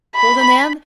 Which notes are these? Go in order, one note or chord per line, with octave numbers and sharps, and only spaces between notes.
B5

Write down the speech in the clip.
Få det ned,